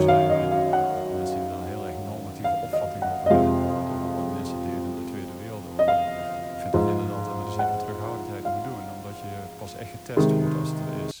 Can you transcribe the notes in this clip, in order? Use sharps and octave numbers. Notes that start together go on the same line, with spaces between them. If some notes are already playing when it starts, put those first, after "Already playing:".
Already playing: F#2 D#3 F#3 C#5
F5
D#5
F5
F#5
F5
D#5
F#5
D#5
F2 C3 F3 G#3 F5
D#5
F5
G#2 F3 G#3
F#5
F5
C3 D#3 G#3